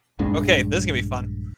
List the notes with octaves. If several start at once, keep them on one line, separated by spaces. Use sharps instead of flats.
A#1 G2 G#3 D4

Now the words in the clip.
Okay, this is going to be fun.